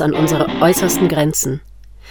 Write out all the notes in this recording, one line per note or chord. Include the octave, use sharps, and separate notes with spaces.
F4 C5 D5 A5
E4
F#3 B3 C#4 D4 E4 G4
B4 G#5
A3 C4 C#4 D#4 F4
F3 C#4 D#4 F4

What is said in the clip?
an unsere äußersten Grenzen.